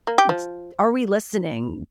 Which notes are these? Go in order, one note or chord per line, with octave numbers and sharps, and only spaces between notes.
A#3
G4
F3